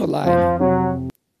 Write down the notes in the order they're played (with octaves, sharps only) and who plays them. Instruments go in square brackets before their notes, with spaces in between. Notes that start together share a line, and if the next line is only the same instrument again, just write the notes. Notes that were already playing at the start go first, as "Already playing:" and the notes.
[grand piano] F2 [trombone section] F3
[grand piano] C3 [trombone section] F#3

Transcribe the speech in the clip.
online,